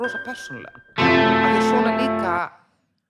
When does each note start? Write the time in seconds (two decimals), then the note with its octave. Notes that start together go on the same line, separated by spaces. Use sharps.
0.04 G6
0.98 F#2 C3 F3 A3